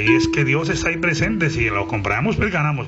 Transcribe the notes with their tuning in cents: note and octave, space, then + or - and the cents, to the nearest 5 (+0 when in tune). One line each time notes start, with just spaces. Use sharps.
E4 -10